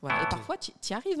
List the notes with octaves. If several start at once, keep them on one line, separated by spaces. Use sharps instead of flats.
A2 E3 B3 E4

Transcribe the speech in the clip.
Voilà. Et parfois, tu y arrives.